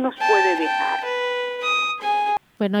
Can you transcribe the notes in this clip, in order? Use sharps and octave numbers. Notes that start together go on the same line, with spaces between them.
G5 A5
G5 A5
B4
D#6
G#4 G#5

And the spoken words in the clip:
nos puede dejar? Bueno,